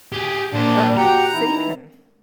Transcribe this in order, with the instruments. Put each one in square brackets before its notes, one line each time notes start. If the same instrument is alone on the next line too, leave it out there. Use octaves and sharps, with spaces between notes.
[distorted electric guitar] G4 G#4
[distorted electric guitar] A#2 C5 [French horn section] A#3 [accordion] D4
[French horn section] F#4 [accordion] G4 F#5 G5 [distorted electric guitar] A#5
[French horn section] E3 D#4 [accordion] E4